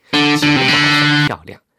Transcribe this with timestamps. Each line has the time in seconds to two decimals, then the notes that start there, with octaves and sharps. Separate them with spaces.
0.14 D3
0.42 D3
0.56 C3
0.68 D3